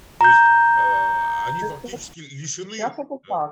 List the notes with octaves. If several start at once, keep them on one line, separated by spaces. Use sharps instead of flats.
A#5 G6